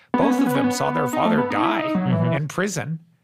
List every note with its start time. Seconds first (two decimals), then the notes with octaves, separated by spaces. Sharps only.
0.14 B3
0.22 C#4
0.30 B3
0.38 C#4
0.47 B3
0.55 C#4
0.64 B3
1.13 D#4
1.25 A3
1.38 B3
1.50 D#4
1.62 E4
1.79 D#4
1.95 F#3
2.12 E3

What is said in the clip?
Both of them saw their father die in prison